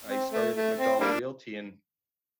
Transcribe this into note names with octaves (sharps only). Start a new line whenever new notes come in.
C4
A3
A3
C4
G3 A#3 D4